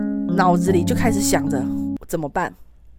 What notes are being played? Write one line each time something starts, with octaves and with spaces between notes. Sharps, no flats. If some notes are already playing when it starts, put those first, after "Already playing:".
Already playing: G#3 C#4
F3
G2
C#4
G#3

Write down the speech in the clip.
脑子里就开始想着怎么办？